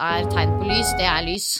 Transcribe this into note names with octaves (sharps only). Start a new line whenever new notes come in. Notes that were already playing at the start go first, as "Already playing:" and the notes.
E2 G2 G#4
F1 F#5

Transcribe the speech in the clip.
er tegn på lys, det er lys.